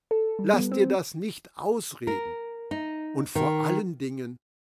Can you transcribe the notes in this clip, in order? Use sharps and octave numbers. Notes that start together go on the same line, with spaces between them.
A4
G3
B3
C4
A#4
D#4
D#3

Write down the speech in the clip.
Lass dir das nicht ausreden. Und vor allen Dingen,